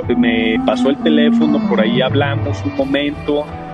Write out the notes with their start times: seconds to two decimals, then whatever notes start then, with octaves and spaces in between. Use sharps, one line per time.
0.09 B3
0.56 C4
0.70 B3
1.01 A#3
1.48 A3
1.64 G3
1.79 G#3
1.95 D3
2.10 A2
2.25 A2
2.41 G2